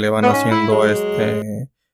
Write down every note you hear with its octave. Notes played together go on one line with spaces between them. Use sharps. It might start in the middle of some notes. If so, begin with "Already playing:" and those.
B3
G#2 C#4
G#2 E4
F#3 G#3
F#3
F#2